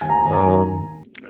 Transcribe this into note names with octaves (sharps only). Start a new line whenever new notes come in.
D#2 G#5
A#5
G#5
D#2 A#5
G#5
A#5
D#3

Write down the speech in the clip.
ähm,